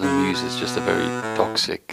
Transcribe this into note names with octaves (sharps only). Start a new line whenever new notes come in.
C#3
B2
A2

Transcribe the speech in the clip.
the muse is just a very toxic